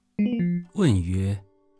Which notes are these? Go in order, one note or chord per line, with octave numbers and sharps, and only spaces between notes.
G#3
B3
A#3
F3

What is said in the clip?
问曰：